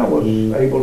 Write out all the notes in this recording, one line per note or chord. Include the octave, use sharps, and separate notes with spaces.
A2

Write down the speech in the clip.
I was able